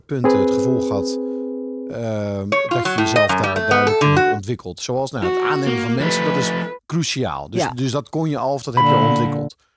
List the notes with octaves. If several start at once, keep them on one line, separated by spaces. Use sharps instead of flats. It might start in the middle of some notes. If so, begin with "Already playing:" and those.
C4 G#4 B4
C#5
F4
F#3
A2
D#5
F#2
G3
A3
B3
A4
D3
F#4
F#4
A#3
F3 A3 B4
A#2 D3 B5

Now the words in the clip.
punten het gevoel gehad ehm, dat je jezelf daar duidelijk in hebt ontwikkeld? Zoals nou, het aannemen van mensen, dat is cruciaal. Dus, Ja. dus dat kon je al of dat heb je al ontwikkeld.